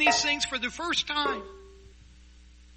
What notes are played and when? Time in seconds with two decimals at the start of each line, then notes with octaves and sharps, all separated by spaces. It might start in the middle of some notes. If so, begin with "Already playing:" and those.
0.07 F5 A#5
1.25 G4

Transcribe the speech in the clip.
these things for the first time.